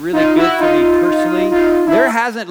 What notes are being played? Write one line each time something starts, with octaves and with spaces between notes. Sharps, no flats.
D#4 F4
E4 F#4
D#4 F4
D#4 F4
D4 E4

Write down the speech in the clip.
really good for me personally. There hasn't